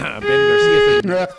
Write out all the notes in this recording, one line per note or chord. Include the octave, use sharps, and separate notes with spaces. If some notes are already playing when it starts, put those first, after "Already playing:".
G#4